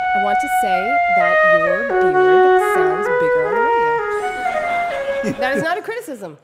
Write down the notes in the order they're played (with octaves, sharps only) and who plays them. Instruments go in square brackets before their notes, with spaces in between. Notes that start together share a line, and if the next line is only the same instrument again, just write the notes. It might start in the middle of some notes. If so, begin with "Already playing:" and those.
Already playing: [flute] F#5
F5
D#5
D#5
C#5
F#4
F#4
G#4
F#4
G#4
B4
G#4
A#4
G#4
F#5
F5
D#5
F5
C#5
C#5
C#5